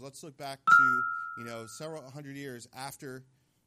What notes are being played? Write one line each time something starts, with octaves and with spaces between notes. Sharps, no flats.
E6 F6